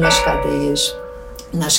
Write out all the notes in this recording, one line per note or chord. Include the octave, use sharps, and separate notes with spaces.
B4 C#5 D5 E5 A5 A#5